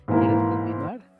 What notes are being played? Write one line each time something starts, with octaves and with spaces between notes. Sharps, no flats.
G#2 E3 A#3 E4 A#4